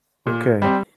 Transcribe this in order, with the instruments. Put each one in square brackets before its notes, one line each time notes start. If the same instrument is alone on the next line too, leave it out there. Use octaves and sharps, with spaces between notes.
[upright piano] A#2
G3 C4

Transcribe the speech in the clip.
ok.